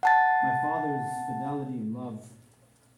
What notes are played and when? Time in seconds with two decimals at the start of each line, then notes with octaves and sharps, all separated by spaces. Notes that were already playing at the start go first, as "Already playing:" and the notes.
0.03 F#5 A5 A6